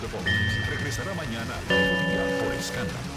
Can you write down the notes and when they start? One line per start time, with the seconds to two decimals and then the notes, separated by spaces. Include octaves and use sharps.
0.26 F#2 A2 A6 A#6 G7
1.70 F#3 C#4 B4 D5 A6 F7 G7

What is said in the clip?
Deportes. Regresará mañana a mediodía por Escándalo